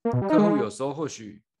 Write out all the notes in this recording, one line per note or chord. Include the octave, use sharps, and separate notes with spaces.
A#3
B2
G3
D#4
G#3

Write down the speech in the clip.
客户有时候或许。